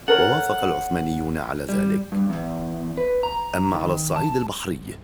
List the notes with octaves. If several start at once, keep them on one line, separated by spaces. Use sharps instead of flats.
A4 A#4 C#5 F#5
G3
G2
E2
B4
A#5
D#3
A5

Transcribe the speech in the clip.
ووافق العثمانيون على ذلك. أما على الصعيد البحري